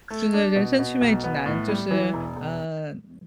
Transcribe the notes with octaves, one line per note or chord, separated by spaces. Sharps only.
A3
D4
B2
B2
B1
B3
A2
G3
E3
E1
E1